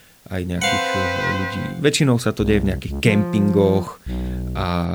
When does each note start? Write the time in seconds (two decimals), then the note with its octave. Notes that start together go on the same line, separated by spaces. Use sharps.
0.62 C4 B4 C5 F5 F#5
2.40 C2
2.88 C#2
3.05 F3
4.06 B1